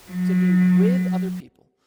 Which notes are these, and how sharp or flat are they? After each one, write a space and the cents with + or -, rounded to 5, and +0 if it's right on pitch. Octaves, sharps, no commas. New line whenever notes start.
F#3 -30